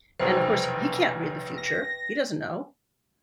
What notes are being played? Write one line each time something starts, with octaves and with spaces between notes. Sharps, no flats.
F1 B1 E2 B4 C5 E5 G5
A#6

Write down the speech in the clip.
and of course he can't read the future. He doesn't know.